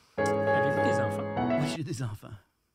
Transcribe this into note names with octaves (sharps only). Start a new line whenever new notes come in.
G#2 E3 C#4 G#4 C#5
G#4 C#5
G#2 E3 C#4 G#4 C#5
B1 B2 B3 E4 F#5
E5